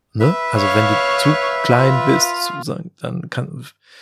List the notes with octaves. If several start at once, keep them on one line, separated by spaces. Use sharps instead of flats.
B4 E5
C#5 F5
F4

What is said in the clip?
Ne? Also wenn du zu klein bist, sozusagen, dann kann,